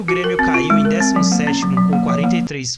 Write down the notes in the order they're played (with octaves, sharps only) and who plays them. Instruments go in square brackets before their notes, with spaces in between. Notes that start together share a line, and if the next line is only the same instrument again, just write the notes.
[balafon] F#4
A#4
C4
F4
G#3
A#4
C4
F#3
A#3
C#4
F#3
F#3
A#3
F3
A#3